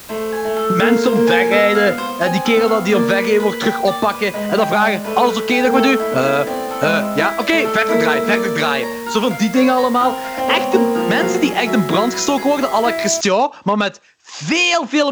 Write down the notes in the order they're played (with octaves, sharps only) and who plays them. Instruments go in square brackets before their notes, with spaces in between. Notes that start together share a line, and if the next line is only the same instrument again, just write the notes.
[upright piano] A3 [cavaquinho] C5
[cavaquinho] G#5
[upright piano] A3
[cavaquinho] A4
[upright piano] A#3 [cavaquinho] F5
[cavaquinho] C5
[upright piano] A#3
[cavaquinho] G#5
[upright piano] B3 [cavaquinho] A4
[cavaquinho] F5
[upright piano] B3
[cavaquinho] C5
[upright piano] C4 [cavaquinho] G#5
[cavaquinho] A4
[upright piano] B3
[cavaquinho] F5
[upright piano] A#3 [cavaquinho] D5
[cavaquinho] B4
B4
G5
D5
B4
[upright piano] G#3 [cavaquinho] B4
[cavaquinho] G5
[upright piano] G#3
[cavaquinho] D5
[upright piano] A3 [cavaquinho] B4
[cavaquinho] B4
G5
[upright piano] A#3
[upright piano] A3 [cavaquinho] A4
[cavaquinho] E4
[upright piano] B3
[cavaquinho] E4
[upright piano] C4 [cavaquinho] D5
[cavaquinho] A4
[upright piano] G#3
[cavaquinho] E4
E4
D5
[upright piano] A3
[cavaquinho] A4
[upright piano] A#3 [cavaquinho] E4
[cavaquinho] E4
[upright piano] A#3
[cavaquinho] D5
C#5
A#5
A#4
F5
C#5
A#5
[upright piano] C4 [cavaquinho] A#4
[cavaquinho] F5
[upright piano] C4
[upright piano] B3 [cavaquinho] C#5
[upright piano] A#3 [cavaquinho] A#5
[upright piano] F3 [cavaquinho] A#4
[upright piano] F#3 [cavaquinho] F5
[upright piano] F#3 [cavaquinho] G#4
[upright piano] F#3 [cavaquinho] E5
[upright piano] F#3 [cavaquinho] E4
[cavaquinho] B4
G#4
E5
E4